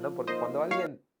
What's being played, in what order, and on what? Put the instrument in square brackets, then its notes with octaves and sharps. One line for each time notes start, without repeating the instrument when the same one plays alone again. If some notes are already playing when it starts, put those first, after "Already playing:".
Already playing: [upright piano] F3
[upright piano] A#3 D#4 [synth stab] C5 D#5
[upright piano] F3 [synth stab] C#5 F5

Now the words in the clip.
¿no? Porque cuando alguien